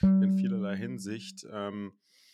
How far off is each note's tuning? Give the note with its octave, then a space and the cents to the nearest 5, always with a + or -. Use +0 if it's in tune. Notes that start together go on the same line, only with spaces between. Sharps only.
G3 -40